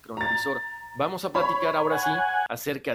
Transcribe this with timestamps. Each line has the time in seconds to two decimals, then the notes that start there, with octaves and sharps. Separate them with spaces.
0.17 A#5 A6
1.35 C#5 B5
1.92 F#5 G#5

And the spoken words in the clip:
cronovisor. Vamos a platicar ahora sí acerca